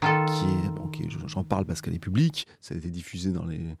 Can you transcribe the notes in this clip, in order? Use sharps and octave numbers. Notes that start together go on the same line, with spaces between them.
D#3 F4 A4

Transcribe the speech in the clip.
qui est j'en parle parce qu'elle est publique, ça a été diffusé dans les